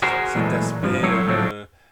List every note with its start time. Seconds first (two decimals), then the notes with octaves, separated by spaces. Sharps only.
0.02 F#4 G#4 A#4 C5
0.35 A#2 E3 F#3 G#3 A3
0.83 G2 F3
1.03 F#3 A3 C4 E4 C5 C#5
1.27 A2 F3 F#3 A3 C4 D4